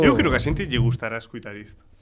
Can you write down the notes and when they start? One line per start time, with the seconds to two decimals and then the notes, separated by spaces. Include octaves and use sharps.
0.04 F#2
0.16 F2
0.31 A1 F#2
0.50 D3 D#3
0.75 B2 E3